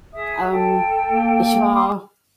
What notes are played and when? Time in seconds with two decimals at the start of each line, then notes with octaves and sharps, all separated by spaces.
0.13 G#4 E5 D#6
0.52 A4 G5
1.09 A#3
1.73 C6 D6 D#6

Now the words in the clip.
Ähm, ich war,